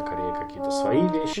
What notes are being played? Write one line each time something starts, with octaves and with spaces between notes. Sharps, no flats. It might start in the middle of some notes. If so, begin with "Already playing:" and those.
Already playing: D4
C#4
D#4